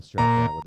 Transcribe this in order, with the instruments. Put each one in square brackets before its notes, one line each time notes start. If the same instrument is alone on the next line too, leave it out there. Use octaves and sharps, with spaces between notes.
[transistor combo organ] A#2 [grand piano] A#5